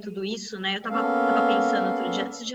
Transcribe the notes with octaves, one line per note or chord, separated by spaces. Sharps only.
A#3 B3 C#4 A4 F5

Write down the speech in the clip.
tudo isso, né? Eu tava, tava pensando outro dia, antes de